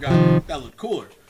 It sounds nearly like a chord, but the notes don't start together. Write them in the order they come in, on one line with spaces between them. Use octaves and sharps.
C3 F3 D#3